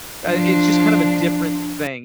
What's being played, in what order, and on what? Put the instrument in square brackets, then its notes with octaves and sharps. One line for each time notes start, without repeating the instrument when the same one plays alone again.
[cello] F3 D4